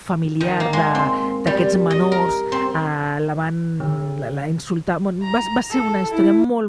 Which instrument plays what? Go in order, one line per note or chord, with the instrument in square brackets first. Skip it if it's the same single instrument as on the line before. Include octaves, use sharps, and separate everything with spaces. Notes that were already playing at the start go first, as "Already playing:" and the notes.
[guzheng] D#3
A#3
G#3
C4
G3
D#5
A#4
C4
[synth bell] D3
[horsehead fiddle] A#5
A4
E4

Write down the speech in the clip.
familiar d'aquests menors, eh, la van la, la insultar... Bueno, va, va ser una història molt,